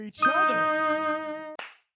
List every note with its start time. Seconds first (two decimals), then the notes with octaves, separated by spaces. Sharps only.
0.22 D#4 D#6 G6